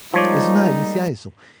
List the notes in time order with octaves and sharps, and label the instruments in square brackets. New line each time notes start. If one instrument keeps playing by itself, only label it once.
[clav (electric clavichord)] F3 C#5 D5 [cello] G3 [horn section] G#3 A#3 D#4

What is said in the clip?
Es una delicia eso.